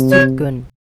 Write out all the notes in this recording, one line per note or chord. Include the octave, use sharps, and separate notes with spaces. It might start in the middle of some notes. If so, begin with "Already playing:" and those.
Already playing: C3
C#5